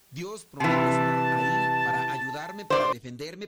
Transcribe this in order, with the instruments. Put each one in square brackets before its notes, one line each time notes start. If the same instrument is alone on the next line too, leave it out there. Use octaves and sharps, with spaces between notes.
[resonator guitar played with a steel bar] C3 E3 [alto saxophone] A5
[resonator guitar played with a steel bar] C5 D5